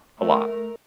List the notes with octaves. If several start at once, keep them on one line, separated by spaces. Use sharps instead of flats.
A3 A#4